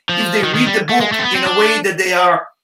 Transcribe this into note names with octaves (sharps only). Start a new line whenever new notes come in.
F3
D#3
D#3
G3
A3
G#3
A3
C4
B3
C4
D4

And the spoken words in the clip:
If they read the book in a way that they are